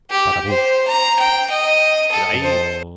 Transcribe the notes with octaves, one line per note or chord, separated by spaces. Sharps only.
G4
C5
A#5
G5
D#5
A4
C5